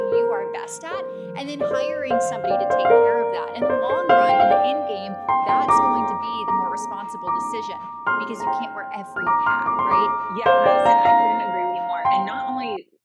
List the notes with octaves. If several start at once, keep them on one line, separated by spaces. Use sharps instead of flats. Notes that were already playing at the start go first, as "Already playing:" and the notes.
Already playing: A#4 C5
A#4
C5
D5
C5
C5 F5
F5
D5 G5
C5 F5
F5
A#4 D5
D5
C5
C5
C5 F5
G5
F5
D5 G5
G5 C6
G5 C6
A#5 D6
A#5 D6
A#5 D6
C6 F6
A#5
G5 C6
F6
A#5 D6
C6 F6
D6
C6
A#5 D6
C5 F5
D5 G5
F5 A#5
F5 A#5
G5 C6